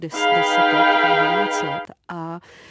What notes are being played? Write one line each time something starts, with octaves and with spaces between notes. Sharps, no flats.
D#4 G#4 B4 F5 G5 B5